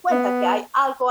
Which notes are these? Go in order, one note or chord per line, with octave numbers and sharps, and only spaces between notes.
B3